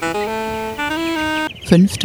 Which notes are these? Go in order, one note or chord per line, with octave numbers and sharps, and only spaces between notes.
E3
G#3
A3
D4
D#4
E4
D#4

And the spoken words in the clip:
5.